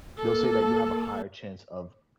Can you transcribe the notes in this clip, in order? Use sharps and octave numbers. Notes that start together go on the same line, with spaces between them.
A#3 A4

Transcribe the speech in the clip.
they'll say that you have a higher chance of